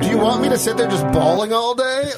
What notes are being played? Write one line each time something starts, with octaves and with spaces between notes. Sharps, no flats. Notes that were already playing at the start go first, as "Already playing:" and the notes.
Already playing: E2 B2 F#3 A3
F#4
C3 G3 C4 F#4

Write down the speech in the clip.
Do you want me to sit there just bawling all day?